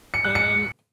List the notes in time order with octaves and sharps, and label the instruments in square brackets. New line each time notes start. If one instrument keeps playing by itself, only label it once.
[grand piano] C#7
F#6
C#7